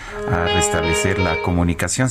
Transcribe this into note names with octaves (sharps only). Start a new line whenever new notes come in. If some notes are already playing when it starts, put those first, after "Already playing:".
G#3
G#4
A#4
A#4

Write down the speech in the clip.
a restablecer la comunicación.